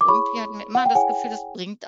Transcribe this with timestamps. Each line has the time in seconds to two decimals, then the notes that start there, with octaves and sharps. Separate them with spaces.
0.01 D6
0.08 E4 G#4 C#5 B5 C#6
0.75 F#5
0.86 G5
0.95 E4 G#4 C#5 F#5 G#5